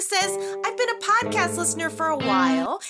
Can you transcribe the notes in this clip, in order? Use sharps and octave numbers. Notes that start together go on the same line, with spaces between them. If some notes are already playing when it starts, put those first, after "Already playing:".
G3
G#2 A3
C4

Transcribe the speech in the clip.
says, I've been a podcast listener for a while,